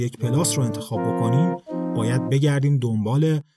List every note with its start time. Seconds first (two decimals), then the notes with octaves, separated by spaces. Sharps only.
0.20 A2 A3 D4
0.94 F3 C4 F4 A#4
1.68 F3 C4 D#4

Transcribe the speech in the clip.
یک پلاس رو انتخاب بکنیم باید بگردیم دنبال